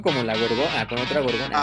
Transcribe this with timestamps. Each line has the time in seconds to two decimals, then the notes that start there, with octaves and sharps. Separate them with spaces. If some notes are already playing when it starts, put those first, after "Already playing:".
0.08 F#3
0.13 D#3
0.35 F#3
0.46 D#3
0.59 C#3
0.70 D#3
0.97 C#3
1.07 F#3
1.28 C#3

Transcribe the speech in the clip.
Como la gorgona, ah, con otra gorgona.